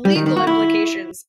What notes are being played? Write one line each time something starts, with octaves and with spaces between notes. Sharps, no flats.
G3
D#3
D#3
F#4
E4